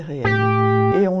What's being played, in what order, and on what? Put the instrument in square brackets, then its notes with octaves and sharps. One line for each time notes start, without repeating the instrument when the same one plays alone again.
[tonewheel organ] A2 [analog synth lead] G4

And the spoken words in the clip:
réelles. Et on